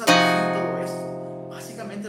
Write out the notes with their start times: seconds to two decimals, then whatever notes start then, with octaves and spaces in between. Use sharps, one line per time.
0.07 C3 F3 D#4 F#4 F#5 G#5